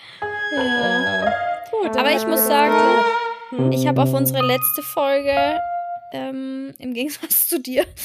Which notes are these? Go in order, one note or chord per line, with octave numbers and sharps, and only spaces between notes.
G#4 G#6
B4 A5 F#7
D#5 F5
A3
A#4
C3
C3
D#6
F5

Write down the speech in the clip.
Ja. Ja. Gut, dann Aber ich wir muss sagen, geklärt. Ich habe auf unsere letzte Folge ähm, im Gegensatz zu dir